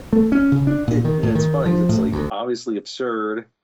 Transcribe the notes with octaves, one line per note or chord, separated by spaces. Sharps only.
A3
C#4
C#3
D4
A#2
D#3
A2
D#3
F3
A2
D2